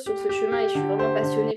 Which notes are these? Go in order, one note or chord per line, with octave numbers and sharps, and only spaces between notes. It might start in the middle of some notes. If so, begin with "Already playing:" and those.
G4
G4
G4
D3
C5
D3